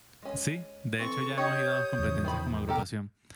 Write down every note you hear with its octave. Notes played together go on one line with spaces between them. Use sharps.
G#3 C#4
E3 C4 A4 C#6
D4 G4 C#5 D#5 D#6 G6
E2 C#3 F3
D#3 C5 B5
B2 G4 A4 A#5 F6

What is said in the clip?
Sí, de hecho ya hemos ido a dos competencias como agrupación.